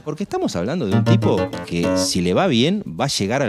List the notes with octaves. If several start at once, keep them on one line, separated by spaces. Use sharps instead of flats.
A#2
A#2
G#2
F#2
F2
F#2